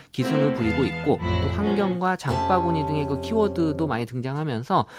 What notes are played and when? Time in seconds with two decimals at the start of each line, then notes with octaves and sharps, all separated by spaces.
0.21 A3 A#3 C4 E4 F#4 G4
0.57 E2 G#3 B3 F5 A5
1.19 A1 F2 F#3 E4
1.61 A#2 F3 F#3 B3 C#4 F#4
2.28 F2 C3 C#4 A5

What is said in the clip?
기승을 부리고 있고 또 환경과 장바구니 등의 그 키워드도 많이 등장하면서